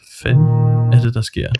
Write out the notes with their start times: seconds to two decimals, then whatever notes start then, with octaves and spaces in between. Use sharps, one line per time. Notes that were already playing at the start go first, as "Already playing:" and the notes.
0.23 A#2 D#3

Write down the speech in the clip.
fanden er det, der sker?